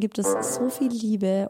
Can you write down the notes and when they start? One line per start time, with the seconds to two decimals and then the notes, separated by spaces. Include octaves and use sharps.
0.24 G2
0.34 A2
0.44 C3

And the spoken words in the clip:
gibt es so viel Liebe